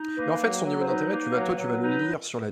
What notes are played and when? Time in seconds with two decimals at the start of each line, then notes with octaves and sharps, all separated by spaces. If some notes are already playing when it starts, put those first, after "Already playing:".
Already playing: D#4
0.17 A#3 B4
0.41 F#3
0.64 F#3
0.79 C5
0.88 D#4 B4
1.12 A#3
1.35 F#3
1.58 F#3
1.82 D#4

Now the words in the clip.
Mais en fait, son niveau d'intérêt, tu vas, toi, tu vas le lire sur la